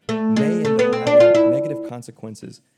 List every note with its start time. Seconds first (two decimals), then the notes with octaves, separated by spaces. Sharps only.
0.09 A3
0.36 G#3
0.65 A3
0.79 B3
0.93 C4
1.07 D4
1.20 F4
1.35 E4